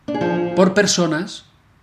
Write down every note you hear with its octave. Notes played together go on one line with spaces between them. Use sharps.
D4
G#4
F3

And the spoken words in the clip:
por personas